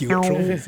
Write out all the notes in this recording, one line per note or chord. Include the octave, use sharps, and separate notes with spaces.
F#3